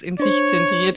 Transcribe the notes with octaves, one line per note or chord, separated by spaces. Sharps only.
D4 C5 C#5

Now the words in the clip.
in sich zentriert